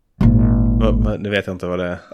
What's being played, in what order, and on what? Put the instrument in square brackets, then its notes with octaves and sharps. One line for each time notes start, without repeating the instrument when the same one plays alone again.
[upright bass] G#1 A#2